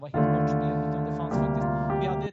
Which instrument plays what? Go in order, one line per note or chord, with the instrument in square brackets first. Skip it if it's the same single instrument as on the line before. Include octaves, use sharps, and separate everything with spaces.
[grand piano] D#2 D3 A3 F4
D2 C3 G3 A#3 G4
F4
G4